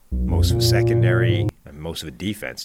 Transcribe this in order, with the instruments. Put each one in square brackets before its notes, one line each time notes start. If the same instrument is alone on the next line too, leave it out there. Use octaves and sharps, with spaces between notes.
[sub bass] B1
F2
A#2
A#2
G#2